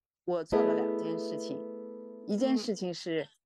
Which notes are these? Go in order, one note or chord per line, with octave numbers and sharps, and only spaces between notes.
A3 B3 E4 G#4 D#5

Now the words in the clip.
我做了两件事情，一件事情是。